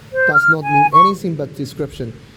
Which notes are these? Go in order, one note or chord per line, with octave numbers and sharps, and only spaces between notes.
C5
F6
G#5
C#6